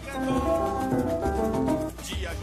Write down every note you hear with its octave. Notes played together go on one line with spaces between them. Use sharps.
C4
B2
E4
G3
C4
B2
E4
G3
A3
C3
D#4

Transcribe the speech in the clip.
redor, dias,